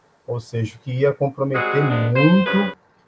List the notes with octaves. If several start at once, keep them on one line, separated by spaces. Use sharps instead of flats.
G3 G#3 C4 F#4 G#4
F#2 C3 G#3 B3 D4
C5
G2 C#3 F3 B4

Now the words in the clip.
ou seja, que ia comprometer muito